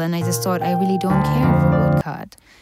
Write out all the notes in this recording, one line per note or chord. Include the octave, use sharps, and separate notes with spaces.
A#2
G5
D2
F2
D5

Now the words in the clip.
And I just thought, I really don't care for woodcut.